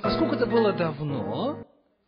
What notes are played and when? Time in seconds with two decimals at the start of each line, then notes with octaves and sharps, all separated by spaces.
0.04 A#2 G#3 B3 E5 E6
0.50 A#6
0.56 G#5 G#6
1.08 G#2 D#3 A#3 C#4